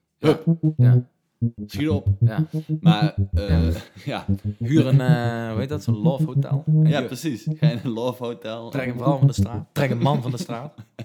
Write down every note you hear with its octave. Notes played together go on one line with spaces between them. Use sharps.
E3
D#3
B2
A#2
G#2
G2
G2
G2
A#2
D#3
D#3
D#3
E3
D#3
G2
E2
E2
G2
G#2
A#2
B2
C#3
D#3
A#2
G2
G2
A#2
E3
D#3
C#3
C#3
D#3
D#3
D#3
C#3
B2
B2
D#3
C#3
G2
G#2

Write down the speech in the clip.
Hup, Ja, schiet op. ja. Maar eh, Ja. ja. Huur een, eh, hoe heet dat, zo'n love hotel. En Ja, precies. Ga in een love hotel. Trek een vrouw van de straat. Trek een man van de straat.